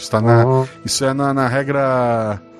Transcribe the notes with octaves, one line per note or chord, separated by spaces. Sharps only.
A#2
C3